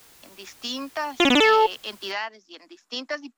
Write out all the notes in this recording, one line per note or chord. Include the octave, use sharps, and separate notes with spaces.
F4
C#4
B3
D4
A4